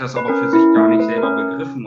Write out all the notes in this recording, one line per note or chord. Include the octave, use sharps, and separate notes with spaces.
B4
C#4 A#4
E4
A3
A3 B4
A#4
C#4